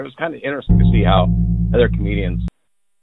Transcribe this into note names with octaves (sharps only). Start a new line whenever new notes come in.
A1 F3